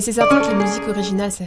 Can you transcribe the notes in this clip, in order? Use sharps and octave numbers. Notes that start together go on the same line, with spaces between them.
D5
C#4
A4
A#3
G#4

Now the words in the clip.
c'est certain que les musiques originales, ça